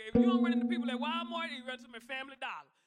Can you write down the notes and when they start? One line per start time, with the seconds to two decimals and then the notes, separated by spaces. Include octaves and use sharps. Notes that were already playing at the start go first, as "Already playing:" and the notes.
0.15 A#3 B3